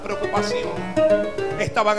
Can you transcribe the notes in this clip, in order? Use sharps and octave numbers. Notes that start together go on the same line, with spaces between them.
D4
F#4
G#3
B4
F3
F#3
D#4
G#3
C#5
G4
D#3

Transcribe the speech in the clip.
preocupación. Estaban